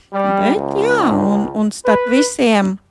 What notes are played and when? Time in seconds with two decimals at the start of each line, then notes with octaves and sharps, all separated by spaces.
0.13 G3
0.55 C#2
1.85 B4